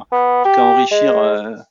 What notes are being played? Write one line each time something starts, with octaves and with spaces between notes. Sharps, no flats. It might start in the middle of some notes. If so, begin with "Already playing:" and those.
B3
G4
G#3